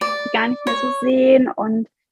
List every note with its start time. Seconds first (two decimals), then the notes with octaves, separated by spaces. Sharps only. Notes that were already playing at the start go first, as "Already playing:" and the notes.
0.01 D5
0.67 C#5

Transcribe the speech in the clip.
die gar nicht mehr so sehen und